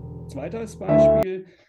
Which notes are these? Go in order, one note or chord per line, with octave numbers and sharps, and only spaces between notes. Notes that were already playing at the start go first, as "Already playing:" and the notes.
Already playing: E1 D3
D2 D3 A3 E4 E5